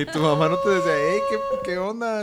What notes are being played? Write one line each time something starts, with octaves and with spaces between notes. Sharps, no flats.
C#5
C5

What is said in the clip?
Y tu mamá no te decía, hey, ¿qué, qué onda?